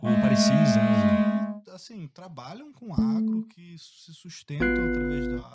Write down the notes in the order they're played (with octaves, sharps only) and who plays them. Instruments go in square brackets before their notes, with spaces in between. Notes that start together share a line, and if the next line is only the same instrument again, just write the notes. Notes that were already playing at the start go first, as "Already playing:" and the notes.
[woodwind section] G#3 A3
[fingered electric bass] A3
[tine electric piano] G#1 B3 F4 B4 F#6 C7